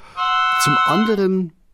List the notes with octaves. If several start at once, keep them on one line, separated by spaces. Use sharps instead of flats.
F#5 C6 E6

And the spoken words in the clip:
Zum anderen